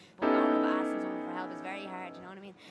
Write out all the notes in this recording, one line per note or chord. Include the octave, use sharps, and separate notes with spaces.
B3 C#4 D#4 E4 G4 A4